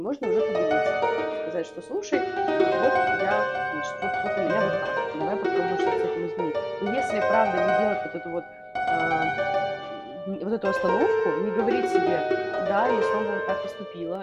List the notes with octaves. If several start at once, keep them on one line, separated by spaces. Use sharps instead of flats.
A4
D5
D#5
F#5
D5
A#4
D#4
F#4
G4
D#4
F#4
C5
C5
F#5
F#5
D5
C5
F#5
F#5
F#5
D#5
D5
C5
D5
D5
C5
A#4
G4
F#4
F#4
G4
F#4
A#4
A4
A#4
D5
F#5
F#5
D#5
C5
F#5
G5
D#5
F#5
F#5
F#5
F#5
G5
F#5
D5
D5
C5
C5
A#4
A4
G4
F#4
F#4
F#4
D#4
F#4
D#5
D5
C5
A4
A#4
C5
D5